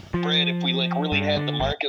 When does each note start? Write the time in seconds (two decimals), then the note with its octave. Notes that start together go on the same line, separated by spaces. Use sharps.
0.14 F3
1.12 G2
1.36 D3
1.60 G#1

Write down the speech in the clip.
bread if we like really had the market.